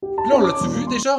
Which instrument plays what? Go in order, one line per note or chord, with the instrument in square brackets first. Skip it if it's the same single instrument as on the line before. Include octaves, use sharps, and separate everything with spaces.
[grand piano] G4
A5
C#4
D6
E1
A#3
C6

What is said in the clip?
Puis là, on l'a-tu vu déjà?